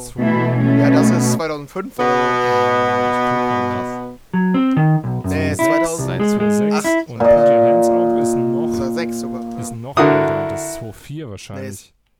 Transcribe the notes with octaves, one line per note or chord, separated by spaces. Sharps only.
B2 E3 A3 E4
A3 C#4
B2 B3
F#3
C4
D#3
B1
F#2
E4
C2
G#3
G#3
E4
A#2 D#5
D3 E4 F#4 A#4 D#6